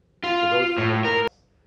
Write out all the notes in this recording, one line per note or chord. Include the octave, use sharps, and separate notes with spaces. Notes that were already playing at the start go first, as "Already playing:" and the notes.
F4
A2
A#4